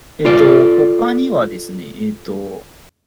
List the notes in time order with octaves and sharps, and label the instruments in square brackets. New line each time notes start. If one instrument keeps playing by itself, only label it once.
[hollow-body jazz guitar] F4 A4 D5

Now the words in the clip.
えっ、ー、と、他にはですね、えっ、ー、と、